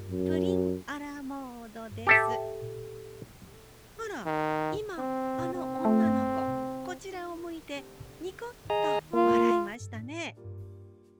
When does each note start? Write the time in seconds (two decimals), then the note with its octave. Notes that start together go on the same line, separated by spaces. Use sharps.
0.10 F#2
2.07 G4 A4 E5
4.25 D#3
4.98 C4
5.54 C4
5.85 A3
8.70 G#4 D#5 A#5
9.13 A#3 F4